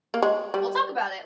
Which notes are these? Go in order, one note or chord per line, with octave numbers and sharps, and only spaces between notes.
A#3
G#3
G3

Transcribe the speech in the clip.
we'll talk about it.